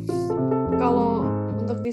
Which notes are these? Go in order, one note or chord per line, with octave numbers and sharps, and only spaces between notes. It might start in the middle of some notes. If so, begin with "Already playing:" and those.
Already playing: A1
C3 F4
A4
C3
A4
F1
A4
G#3
G#2
G#2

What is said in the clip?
kalau untuk di